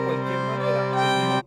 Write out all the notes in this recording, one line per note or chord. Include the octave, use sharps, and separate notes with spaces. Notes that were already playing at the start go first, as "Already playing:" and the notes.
Already playing: C3 G3 C4 A#4
C5
D5
G5